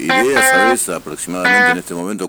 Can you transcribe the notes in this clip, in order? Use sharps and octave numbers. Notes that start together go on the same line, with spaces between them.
C4
C4
B3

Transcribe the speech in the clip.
ideas, sabés aproximadamente en este momento